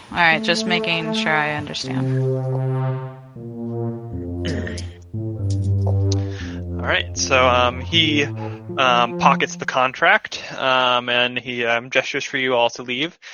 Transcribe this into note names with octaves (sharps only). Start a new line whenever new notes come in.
A3
C3
A#2
F2
A2
G2
G2
F2
F2
A2
F3